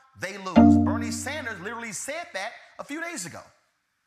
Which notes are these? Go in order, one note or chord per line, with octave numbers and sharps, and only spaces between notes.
F#2 A#3 D4 D#5 F5